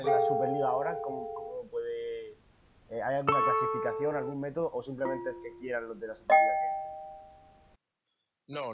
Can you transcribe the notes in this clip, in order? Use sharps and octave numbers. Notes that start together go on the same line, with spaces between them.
G#4 A4 F5 G5
A4 C#6
F4
D#5 G5